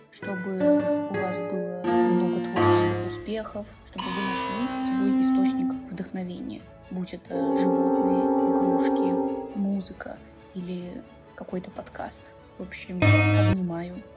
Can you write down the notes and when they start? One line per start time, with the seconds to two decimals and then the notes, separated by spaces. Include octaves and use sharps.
0.22 B4
0.60 D4
0.79 D4
1.14 G#4
1.84 F3 A#3
2.56 G#2 F3
3.99 C4 B5
7.31 C4 C#4 G4 A4 A#4
13.02 G#2 D#4